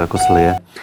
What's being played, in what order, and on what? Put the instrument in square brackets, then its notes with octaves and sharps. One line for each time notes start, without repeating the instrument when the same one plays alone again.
[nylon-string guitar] F#5